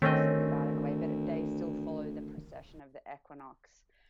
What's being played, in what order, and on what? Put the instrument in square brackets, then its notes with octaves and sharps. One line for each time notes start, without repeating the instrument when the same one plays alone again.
[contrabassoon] D2 [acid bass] D#3 [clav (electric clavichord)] A3 C4 D#5 [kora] C#4 G5